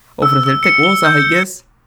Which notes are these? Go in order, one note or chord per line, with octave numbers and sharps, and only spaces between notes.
E6
E6
C#7
G7
G6